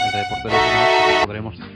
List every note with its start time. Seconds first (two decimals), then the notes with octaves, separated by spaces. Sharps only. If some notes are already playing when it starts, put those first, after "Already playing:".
Already playing: F#5
0.49 D#4 F#4 A4 E5